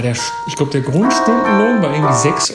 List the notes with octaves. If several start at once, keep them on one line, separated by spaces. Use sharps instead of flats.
A#4
D#4 E4 F#4 C5
A4 G5 C6
G3 F#4 A#4 E5